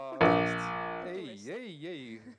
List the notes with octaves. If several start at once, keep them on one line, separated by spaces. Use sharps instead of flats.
A#1